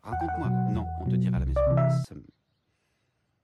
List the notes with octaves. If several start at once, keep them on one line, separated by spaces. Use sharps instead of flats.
E2 F#5
G5
F#5
B2 F#3
E2
B2 F#3
C2
D5
C3 E3
E5